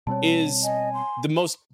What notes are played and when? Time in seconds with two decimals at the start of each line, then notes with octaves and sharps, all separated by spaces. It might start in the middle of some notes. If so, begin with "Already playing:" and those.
0.07 B2 G3 C4 C#5 A5
0.63 D#5 G#5
0.94 C6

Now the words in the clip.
is the most